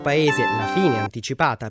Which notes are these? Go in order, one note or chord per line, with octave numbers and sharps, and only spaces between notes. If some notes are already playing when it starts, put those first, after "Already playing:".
Already playing: D3 F3
G2 G3 C4 A5
G5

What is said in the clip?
paese, la fine anticipata